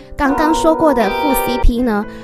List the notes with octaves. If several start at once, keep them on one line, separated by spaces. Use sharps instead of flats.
B3 C#4 F4 A#4
C4 G4 A#4 D#5 G5
D5 A#5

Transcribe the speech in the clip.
刚刚说过的副 CP 呢？